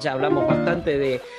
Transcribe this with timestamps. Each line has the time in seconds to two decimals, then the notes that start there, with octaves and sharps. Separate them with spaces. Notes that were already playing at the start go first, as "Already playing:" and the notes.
0.20 G4
0.30 F4
0.40 D#4
0.50 D#3 A#3 D4 F4